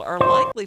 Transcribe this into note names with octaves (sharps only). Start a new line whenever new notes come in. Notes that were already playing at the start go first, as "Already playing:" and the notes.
C5